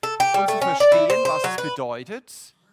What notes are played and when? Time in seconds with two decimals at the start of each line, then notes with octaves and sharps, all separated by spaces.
0.03 A4
0.20 G4
0.34 G3
0.48 A3
0.62 C#4
0.80 D5
0.92 E4
1.10 C5
1.25 C5
1.44 F#3
1.58 B4